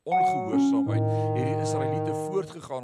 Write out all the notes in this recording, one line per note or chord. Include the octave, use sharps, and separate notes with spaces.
F#3 F#5
C#4
A2 D#3